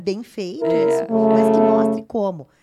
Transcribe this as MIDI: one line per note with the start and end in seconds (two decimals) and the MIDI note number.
0.61 1.00 64
0.61 1.00 70
1.10 1.94 42
1.10 1.94 49
1.10 1.94 57